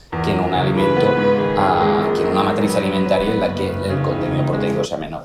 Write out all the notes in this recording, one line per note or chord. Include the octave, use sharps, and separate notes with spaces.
E2 A#4
E3
C#3
E3 B4
B3
G#2
D#3 G#4
G#1
G#3
A#1 A#4
A#1
G#2
F#3 B4
F#3
F#3
B3
F#1
F#1
C#3 D#4
E1
C#3
G#3 C#4